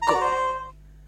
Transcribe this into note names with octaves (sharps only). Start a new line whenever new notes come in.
A#5
D5
F#4
C5